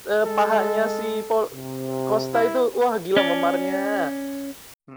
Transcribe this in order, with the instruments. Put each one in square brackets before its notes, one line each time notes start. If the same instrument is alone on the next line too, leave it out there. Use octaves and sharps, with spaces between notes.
[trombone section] G#3 [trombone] A4
[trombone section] C3
[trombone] E4
[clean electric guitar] C#4 D5